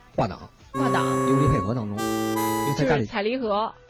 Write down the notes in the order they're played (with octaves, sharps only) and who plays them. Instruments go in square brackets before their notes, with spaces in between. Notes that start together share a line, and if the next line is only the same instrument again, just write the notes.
[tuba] C3 [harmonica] C#5
[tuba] A2 [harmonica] G4
[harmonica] G#4 B5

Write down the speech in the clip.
挂档、挂档，油离配合当中，因为在家里踩离合